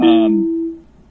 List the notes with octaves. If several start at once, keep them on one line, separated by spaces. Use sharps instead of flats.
E4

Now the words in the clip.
Um,